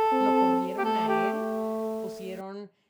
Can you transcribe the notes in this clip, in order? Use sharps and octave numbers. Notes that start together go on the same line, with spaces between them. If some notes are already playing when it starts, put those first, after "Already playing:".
Already playing: A4
C4
G4
A3 A4
G4